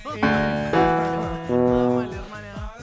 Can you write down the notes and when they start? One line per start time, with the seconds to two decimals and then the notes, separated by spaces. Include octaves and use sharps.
0.23 D2
0.73 E3 F#4
1.49 B2